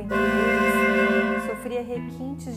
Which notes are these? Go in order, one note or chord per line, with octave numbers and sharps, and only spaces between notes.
G3 A3 A#3 B4 C5